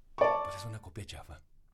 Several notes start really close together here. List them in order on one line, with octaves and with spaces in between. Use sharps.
C#6 D5 A5